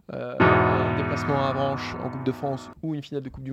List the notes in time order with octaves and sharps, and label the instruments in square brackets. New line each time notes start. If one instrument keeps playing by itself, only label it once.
[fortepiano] E2 G#2 B2